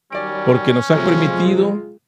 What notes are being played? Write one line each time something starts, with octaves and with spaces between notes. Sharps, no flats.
D#3 F#3 G3 C#4 D5 D7
C3 F3 F#3 G#3 A3 F4